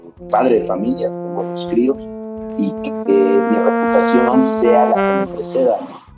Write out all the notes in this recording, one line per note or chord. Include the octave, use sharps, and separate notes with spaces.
F3
A3
A#3
A3
A3
G3
F3